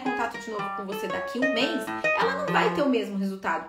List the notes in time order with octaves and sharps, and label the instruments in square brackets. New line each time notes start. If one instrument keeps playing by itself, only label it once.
[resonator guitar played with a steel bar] G#4
A#4
G3
A4
C#5
D#5
A3
A2
D#5
F#2
F3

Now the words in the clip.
contato de novo com você daqui um mês, ela não vai ter o mesmo resultado.